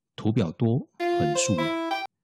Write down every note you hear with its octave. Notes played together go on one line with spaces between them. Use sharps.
F4
C5
E4
G5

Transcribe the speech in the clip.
图表多很素养。